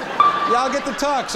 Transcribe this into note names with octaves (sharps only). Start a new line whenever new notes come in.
D6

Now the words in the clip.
Y'all get the tux.